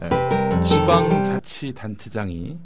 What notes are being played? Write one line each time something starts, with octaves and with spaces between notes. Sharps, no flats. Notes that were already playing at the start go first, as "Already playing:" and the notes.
C3 B4
G3 A#4
F2
D#3 A4
C3 A4
G3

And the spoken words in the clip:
예, 지방자치단체장이